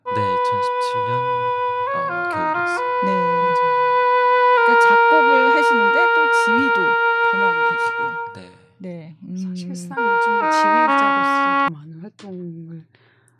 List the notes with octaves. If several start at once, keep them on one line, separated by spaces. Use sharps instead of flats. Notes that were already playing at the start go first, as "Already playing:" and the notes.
B4
C#5
F4
D#4
F4
B4
A#4
A#4
D#4
C#4